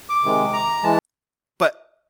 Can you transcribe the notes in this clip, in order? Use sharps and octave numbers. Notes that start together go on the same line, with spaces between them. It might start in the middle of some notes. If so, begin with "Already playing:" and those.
D6
C3 D#3 G#3
A#5
E3 G#3 A5